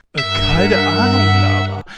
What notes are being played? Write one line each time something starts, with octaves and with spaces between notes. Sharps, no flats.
G2 A#4 E5 F#5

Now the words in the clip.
Äh, keine Ahnung, Lara.